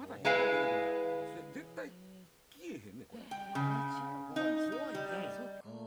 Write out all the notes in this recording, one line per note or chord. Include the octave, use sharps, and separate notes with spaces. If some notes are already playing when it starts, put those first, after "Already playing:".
G#3 E4 B4 F5 G#5
G5
C#3
D#4
D#4
G3